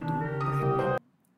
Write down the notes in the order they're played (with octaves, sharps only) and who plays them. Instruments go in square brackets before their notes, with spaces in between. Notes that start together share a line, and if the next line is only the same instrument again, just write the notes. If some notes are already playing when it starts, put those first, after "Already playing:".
[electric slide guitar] B2 D#3 E3 [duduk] D4
[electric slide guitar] C#3 G4 [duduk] A#4
[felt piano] D#6
[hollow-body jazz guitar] C2 [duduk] G4
[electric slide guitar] F#4 [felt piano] C5 G6